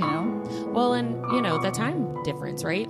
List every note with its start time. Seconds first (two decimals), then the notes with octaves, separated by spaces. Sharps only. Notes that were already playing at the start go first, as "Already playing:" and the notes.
0.02 A2 C#6
0.23 G#3 B3
0.45 A2
0.66 G#3 B3
0.88 B2
1.09 F#3 B3
1.24 D6
1.30 B2 C#6
1.51 F#3 B3 C#6
1.73 D3
1.94 F3 B3
2.15 D3 B5
2.37 F3 B3
2.59 A2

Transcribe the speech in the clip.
You know? Well, and you know the time difference, right?